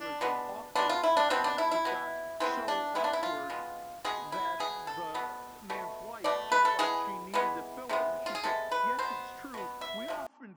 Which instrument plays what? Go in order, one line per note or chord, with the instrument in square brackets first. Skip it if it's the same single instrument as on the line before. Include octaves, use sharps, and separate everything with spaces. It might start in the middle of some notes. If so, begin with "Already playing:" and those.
Already playing: [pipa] D4
B2 G#3 B3
B2 G#3 B3 D4
F4
E4
D4
B2 B3 C4
D4
E4
E4
B2 B3
E3 G#3 B3 C4
D4
E3 G#3 B3 E4
D4
E4
F4
B2 G#3 B3
B2 G#3 B3 G#4
E4
B2 B3 G#4
A4
B2 B3
B2 A3
B2 A3 D5
B4
A4
E3 G#3 B3 G#4
E3 G#3 B3
C3 G#3 B3
F4
G#4
C3 G#3 B3 A4
B4
B2 B3 C5
B2 B3
E5
C3 F3